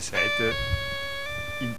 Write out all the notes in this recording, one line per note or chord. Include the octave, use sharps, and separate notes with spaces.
D5
C#5
D5